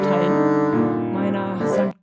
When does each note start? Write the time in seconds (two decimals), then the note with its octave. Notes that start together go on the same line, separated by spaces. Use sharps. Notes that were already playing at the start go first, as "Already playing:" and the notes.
Already playing: D3 G3
0.29 D#4
0.72 A#2
1.17 C4
1.60 D3 G3
1.70 C3